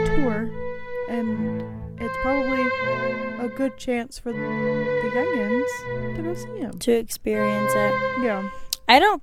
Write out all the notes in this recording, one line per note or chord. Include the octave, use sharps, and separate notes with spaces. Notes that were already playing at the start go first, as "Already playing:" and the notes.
Already playing: A2 E3 A3 A4
B4
A2 E3 A3
C5
B2 A3
D3 A3 B4
B2 A3
C3 G#3 C5